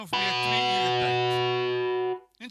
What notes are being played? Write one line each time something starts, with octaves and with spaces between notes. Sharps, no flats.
F#4 B4